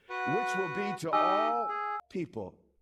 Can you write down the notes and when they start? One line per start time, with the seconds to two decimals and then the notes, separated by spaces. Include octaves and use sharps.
0.10 F#4 B4 F#5
1.13 D#4 G4 D#5 G#5 E6
1.68 G#4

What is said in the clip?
which will be to all people.